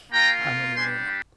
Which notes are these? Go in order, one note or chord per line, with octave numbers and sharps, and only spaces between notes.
A#3 F4 G5 A#5
G3 D4 G4 G#5 C6